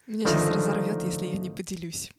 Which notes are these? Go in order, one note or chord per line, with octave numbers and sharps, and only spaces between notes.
D3 D#3 F3 A3 D#4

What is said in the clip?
Меня сейчас разорвет, если я не поделюсь.